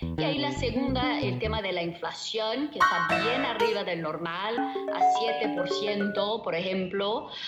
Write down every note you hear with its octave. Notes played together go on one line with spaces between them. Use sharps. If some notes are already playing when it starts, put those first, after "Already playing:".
E2
D#3
C3
F#1
B3
B1
D4
B2
D#2
C6 C#6 E6 F#6 G6 A#6
A1 E5 E7
A#4
C#4
G4
D#5
F#5
B5
D5
D4
C#5
G4
D#5
C5
D#5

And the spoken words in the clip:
Y ahí la segunda, el tema de la inflación, que está bien arriba del normal, a 7%, por ejemplo,